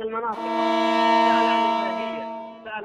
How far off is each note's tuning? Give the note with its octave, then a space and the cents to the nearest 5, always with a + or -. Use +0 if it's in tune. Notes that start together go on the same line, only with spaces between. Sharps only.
A#3 -30 E4 +0